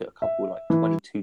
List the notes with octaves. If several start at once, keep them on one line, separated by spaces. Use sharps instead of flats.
E5
E3